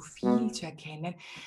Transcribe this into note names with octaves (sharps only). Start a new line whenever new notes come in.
B2